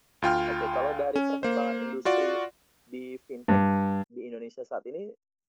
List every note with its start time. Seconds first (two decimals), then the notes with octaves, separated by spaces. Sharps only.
0.22 D2 F4 G5 F6
1.16 C#4
1.43 A#3 C5
2.05 F4 F#4 D5
3.48 G2